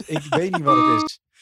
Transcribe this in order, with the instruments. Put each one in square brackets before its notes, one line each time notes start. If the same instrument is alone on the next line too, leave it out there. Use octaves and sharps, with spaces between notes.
[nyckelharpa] D#4 [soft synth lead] D6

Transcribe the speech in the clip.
Ik weet niet wat het is.